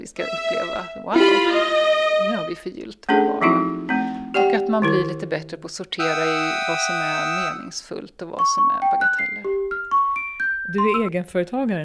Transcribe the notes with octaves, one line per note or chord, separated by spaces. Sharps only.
E5
E4 F4 G4 B5
D#5
A3 C#4 D4 G#4 A4
F3 F#3 C4 D#4 E4 F#4
A3 C4
G4 D5 F#5 G5
D#3 E4 A#4
E5 F#5 G5 D#6 E6
C#6
C#6
G5
F#6
C7
G4
F6
C#6
D7
G6
C6
E6